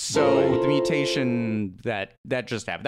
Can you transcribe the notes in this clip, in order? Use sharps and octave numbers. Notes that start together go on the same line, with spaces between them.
C#4 E4 F4 A4 A#4 C5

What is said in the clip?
So Right. the mutation that that just happened.